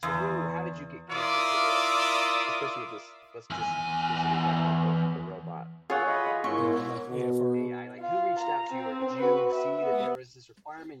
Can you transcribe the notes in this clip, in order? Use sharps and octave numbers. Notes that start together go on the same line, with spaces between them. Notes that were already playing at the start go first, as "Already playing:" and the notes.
E2
E4 F4 A#4 D5 E5 D#6
E2 G#5
F4 G#4 C#5 F#5 E6
D#5 F5 B5
G#2 B3 E4 A#4 C#5 C#6
B2
F4
A#5
C4
F#4 B4
E5
B3